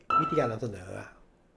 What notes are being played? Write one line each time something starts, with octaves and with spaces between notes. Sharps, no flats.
E6